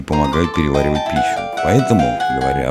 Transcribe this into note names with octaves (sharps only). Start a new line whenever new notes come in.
C5 G#5 A#5
D#6
C6 D6
A4
C6 D6
D#5 G5 A5
G5 A5
E4
F#5 G#5
G#5
D5 F5 G5
E5 F#5
B4
E5 F#5
G#4 F5 G5
F#5 G#5
G#4
F#5 G#5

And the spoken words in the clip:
помогают переваривать пищу. Поэтому, говоря